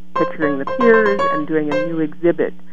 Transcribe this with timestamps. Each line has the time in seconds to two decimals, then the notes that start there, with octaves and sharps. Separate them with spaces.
0.16 C5 C6
0.42 C#5 C#6
0.67 C5 C6
0.80 C5 C6
0.94 C5 C6
1.06 C5 C6
1.19 C#5 C#6
1.72 C5 C6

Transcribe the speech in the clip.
picturing the piers and doing a new exhibit